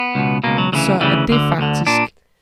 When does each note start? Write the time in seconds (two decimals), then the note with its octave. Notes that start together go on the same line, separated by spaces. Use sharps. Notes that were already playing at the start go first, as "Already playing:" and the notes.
Already playing: B3
0.15 C#2 B2
0.44 C#2 B2 A#3
0.58 F#3
0.72 D2 C#3 E3 F#3
1.01 D2 C#3 E3 G3
1.29 D2 D3
1.59 D2 D3
1.87 A#2 D4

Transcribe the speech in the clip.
så er det faktisk...